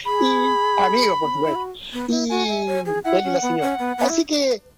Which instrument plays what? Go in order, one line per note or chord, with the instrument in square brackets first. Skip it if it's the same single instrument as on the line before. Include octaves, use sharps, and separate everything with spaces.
[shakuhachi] G#4 [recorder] B5
[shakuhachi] B3
C#4
E4
F#4
B3
E4
[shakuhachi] F#4 [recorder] G#5
[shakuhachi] E5
C#5
G#4
[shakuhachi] E4 [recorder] F#5
[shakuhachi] C#4
B3
C#4
B3
B3
E4